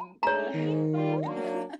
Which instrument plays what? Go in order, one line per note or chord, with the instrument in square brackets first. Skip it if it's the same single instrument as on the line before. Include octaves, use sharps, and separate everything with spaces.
[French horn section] G#3 A3 D4 [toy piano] C#5 A#5
[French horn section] G#2 [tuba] D#3
[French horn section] G3 F4
F#3 A#3 D4